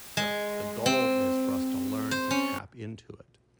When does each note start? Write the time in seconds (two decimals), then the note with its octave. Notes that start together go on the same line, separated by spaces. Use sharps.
0.17 G#3
0.86 C4
2.11 C5
2.31 C#4